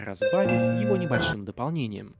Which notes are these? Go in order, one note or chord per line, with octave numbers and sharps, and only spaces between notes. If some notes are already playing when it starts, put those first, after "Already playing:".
C5
A#2 E7
D#1 E3 F#6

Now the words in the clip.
разбавив его небольшим дополнением.